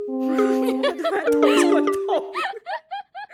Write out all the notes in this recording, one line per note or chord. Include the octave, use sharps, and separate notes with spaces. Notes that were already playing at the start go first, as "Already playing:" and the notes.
Already playing: G#4
C4
G#4
D4 A#4
G#4
F4
G4
G4